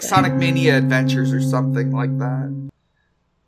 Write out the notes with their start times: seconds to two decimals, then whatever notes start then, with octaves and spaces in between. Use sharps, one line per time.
0.16 C#3 C4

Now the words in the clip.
Sonic Mania Adventures or something like that.